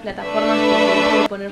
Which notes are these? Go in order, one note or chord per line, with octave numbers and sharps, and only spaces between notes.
A3 D4 B4 E5